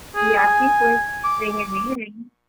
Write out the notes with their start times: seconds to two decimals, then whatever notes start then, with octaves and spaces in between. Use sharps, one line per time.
0.15 G#4
0.38 G#5
1.24 D6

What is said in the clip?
y así pues regeneren